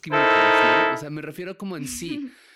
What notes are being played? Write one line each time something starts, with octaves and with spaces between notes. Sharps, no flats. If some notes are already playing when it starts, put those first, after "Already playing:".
D#4 E4 A4 A#4 C5